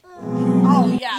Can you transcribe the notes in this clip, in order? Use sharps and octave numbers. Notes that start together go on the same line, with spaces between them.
B2 F3 F#3 G#3 B3 C4